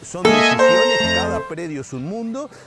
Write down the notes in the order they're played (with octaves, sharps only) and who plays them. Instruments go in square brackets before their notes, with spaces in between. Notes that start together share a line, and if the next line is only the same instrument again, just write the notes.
[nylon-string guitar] G#3 A#3 [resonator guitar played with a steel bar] A4 [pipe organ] D#5 E5 G#5
[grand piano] C5 [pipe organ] A#5
[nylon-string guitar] F2 A3